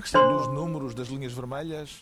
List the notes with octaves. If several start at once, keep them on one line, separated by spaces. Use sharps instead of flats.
D4 C5 C6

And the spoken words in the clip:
A questão dos números, das linhas vermelhas.